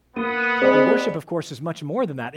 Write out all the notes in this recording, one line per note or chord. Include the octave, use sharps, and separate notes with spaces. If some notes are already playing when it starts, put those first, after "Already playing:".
A#3 B3 D#6
C4 G#4 C5 D5 D#5